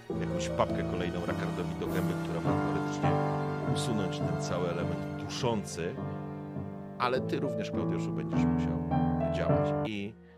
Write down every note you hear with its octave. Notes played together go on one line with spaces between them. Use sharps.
A2 E3 G4
C5
D5
A2 E3 E5
G2 E3
G2 E3
G2 D3
G2 D3 G5
G2
D3
G2 D3 E5
G2 D3
G2 D3
G2 D3
G2 D3
G4
A2 E3 A4
D5
A2 E3
E2 D3
E2 D3 G5
E5
E5
G2 D3 D5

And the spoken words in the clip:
jakąś papkę kolejną Rakardowi do gęby, która ma teoretycznie usunąć ten cały element duszący, ale ty również, Klaudiuszu, będziesz musiał działać. I